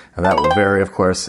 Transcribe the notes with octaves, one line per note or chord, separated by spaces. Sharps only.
A5
C#5
B5
C5
G5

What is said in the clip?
Now that will vary, of course.